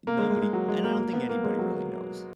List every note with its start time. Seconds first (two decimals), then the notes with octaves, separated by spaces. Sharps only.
0.07 A#3
0.19 G#3
0.30 G#3
0.42 G#3
0.53 F#3
0.68 G#3
0.84 A#3
0.99 A#3
1.13 B3
1.29 A#3
1.44 G#3
1.59 F#3